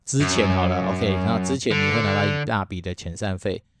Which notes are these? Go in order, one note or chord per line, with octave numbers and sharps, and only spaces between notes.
F#2
D3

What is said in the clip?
之前好了，OK，然后之前你会拿到一大笔的遣散费，